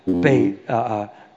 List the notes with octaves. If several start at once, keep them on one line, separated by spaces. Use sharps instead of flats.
F#2
F2
G2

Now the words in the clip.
被啊啊